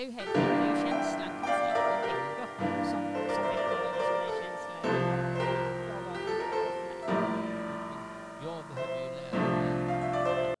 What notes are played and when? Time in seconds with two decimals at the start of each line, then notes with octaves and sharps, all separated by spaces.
0.20 G4
0.26 A4
0.34 G1 G2 E3 A#3 D4 G4 A#4
0.91 E5 G5
1.43 G5
1.47 D5 F5
1.70 E5
1.75 A#4 D5
2.02 G4 A#4
2.58 G2 E3 A#3 D4
3.15 A4 C5
3.29 A#4 D5
3.43 C5 E5
3.57 A#4 D5
3.66 C5
3.71 A#4 D5
3.93 C5
3.99 A#4 D5
4.27 A4
4.83 C2 C3 F3 A4 C5
5.35 C5
5.40 G4 A#4
6.15 G4
6.27 A4
6.40 A#4
6.52 A4 C5
7.02 E5
7.08 A#1 A2 G3 A#4 D5
8.76 C5 E5
9.33 C2 C3 F3 A3 D4 C5 E5
9.88 F5
10.01 E5
10.13 D5
10.25 C5 E5